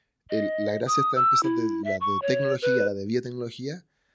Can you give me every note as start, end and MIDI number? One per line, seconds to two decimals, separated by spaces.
0.30 0.77 75
0.87 1.12 87
1.16 1.43 88
1.43 1.84 64
1.84 1.96 76
2.01 2.20 85
2.22 2.55 73
2.62 2.86 71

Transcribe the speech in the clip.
la gracia de estas empresas, de, la de tecnología, la de biotecnología,